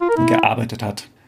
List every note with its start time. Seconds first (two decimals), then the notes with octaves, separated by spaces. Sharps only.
0.01 F4
0.09 A#4
0.17 E4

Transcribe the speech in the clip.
gearbeitet hat.